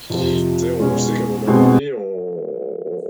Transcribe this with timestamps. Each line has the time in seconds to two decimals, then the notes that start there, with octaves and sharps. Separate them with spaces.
0.10 F2 C3 F3
0.79 B2 G#3 C#4
1.47 B2 G#3 C4